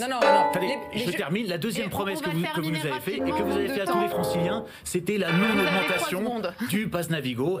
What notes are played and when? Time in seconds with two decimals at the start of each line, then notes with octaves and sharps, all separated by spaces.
0.21 C#4 D4 A4 B4
3.18 F2
3.86 F4
4.11 D2 G#2 C3
5.28 A#4 D5 G5 A5 B5 D6